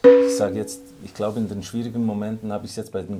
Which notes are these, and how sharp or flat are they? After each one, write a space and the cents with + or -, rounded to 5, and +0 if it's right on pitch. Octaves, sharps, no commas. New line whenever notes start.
C#4 +0 B4 +0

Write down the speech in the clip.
ich sage jetzt, ich glaube, in den schwierigen Momenten habe ich es jetzt bei den